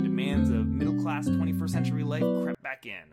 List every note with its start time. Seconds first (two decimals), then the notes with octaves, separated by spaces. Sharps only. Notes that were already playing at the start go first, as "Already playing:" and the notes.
Already playing: E3 G3 C4 F#4
0.33 E2 D3 A3 C4
0.80 B2 G3 D4
1.26 G2 F#3 C4
1.73 B2 F#3 C4
2.20 F#3 B3 E4 B4 D5